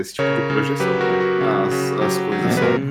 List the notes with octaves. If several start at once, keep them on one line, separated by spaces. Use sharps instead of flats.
C#3 A#4 C#5
C#3
F#3 G4 B4
F#4 A#4
F#3
F#4
C#3
C#3
F#3 G4
F#3
B4
A#2 F#4 A#4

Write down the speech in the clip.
esse tipo de projeção, né? As, as coisas É. são